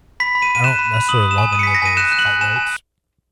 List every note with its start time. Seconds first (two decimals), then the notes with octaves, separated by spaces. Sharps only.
0.20 B5 B6
0.35 B5
0.42 D#7
0.49 B5
0.55 D#7
0.64 F#6 E7
0.79 B5
0.94 B5
1.09 D#6 F#7
1.23 D#6
1.31 E7
1.38 G#5
1.52 D#6 D#7
1.59 C#7
1.63 B6
1.67 G#5
1.74 A#6
1.82 G#5 D#7
1.97 F#6 E7
2.12 F#6
2.19 F#7
2.27 G#5
2.41 G#5 E7
2.56 G#5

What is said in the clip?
I don't necessarily love any of those outrights.